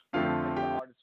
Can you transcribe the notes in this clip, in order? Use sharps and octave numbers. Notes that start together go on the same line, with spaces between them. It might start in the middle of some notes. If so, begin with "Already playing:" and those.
F2 D3 F3 A3 C4 F4 F5
G4 G5